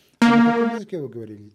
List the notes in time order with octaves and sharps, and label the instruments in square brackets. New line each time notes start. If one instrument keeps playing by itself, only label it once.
[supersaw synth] A#3